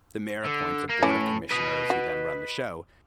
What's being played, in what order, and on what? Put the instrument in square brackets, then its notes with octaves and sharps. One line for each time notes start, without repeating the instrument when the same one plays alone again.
[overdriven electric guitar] D3
A#3
[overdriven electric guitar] A2 [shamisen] E3 C#4
[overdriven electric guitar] B4 D#5
[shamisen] F#4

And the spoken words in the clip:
The mayor appoints a board of commissioners who then run the show.